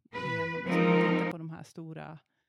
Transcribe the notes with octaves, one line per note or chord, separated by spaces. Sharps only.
B4
D#3 F3 G#3 C4 D#4 A#4